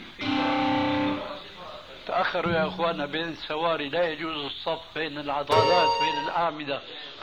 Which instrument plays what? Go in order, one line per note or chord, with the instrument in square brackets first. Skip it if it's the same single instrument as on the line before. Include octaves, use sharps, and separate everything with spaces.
[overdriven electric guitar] C4 D4
[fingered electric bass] F#3
[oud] A4 A#4 C#5 [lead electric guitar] A#5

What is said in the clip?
في فراغ تأخروا يا أخوانا بين السواري لا يجوز الصف بين العضادات بين الأعمدة.